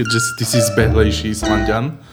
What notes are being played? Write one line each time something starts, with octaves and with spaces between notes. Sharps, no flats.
F6
D5 E6
D#2
A#1 E4 G5 F#6 A#6 B6